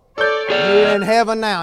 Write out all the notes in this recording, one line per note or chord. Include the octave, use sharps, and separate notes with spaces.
A4 C#5 D5 G6
G#4 D5 F6